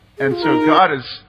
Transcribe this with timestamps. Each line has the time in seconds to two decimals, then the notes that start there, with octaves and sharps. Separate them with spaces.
0.18 G#4
0.31 F4
0.44 D#4 A#4
0.60 D#4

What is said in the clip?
And so God has